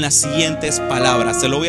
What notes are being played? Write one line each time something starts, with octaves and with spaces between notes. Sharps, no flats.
C4 D#5
C#4
C#4
C#4
F4
D#5
D#5
C#6